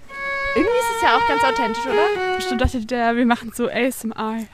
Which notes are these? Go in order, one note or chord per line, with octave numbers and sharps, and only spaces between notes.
C#5
A#4
G#4
F#4